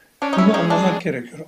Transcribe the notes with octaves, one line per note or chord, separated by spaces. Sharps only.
C#4 D4
D#4
E4
G#3 D#4
D4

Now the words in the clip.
Bunu anlamak gerekiyor.